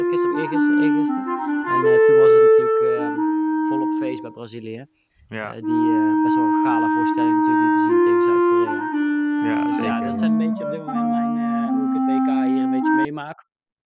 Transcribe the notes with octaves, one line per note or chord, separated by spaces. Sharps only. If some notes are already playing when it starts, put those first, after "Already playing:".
Already playing: F4
D4
D#4
D4
C4
F4
D#4
D4
F4
A4
A4
D4
D#4
D#4
D#4
F4
D4
D#4
D4
C4
A#3
A3
G3
C4
A#3
C4
D#4